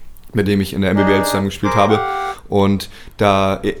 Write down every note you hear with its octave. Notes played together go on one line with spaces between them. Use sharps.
D4 D#4 G#4
G#4 A#4 C5 D6
G4 F5 F#5